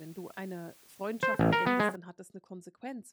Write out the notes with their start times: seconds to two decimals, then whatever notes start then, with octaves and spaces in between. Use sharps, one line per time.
1.23 C5
1.39 A1
1.53 A#4
1.66 B3
1.80 G#3